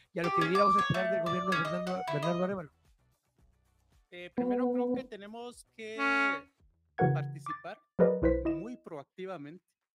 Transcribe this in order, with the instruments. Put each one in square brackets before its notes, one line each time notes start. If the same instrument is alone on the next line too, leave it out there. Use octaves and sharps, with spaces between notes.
[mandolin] G4
C#4
D6
C#5
A3
D5
C#4
D#5
F#5
E4
D#5
[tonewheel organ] B3
[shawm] C#4
[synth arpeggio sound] C#3 E3 F#4 A#4 F#5 G#6
D6 A6
F#3 G#4 A#4 B4 D5 D#5
B1 E4 B4 C5 B6
E4 D#5 E7